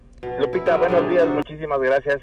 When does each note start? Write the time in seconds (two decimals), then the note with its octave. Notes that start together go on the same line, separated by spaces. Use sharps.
0.23 B2
0.53 E4
0.66 F#3 G#3 A#4
0.88 C3 G#3 D4
1.21 D4 D#4 F#4 A4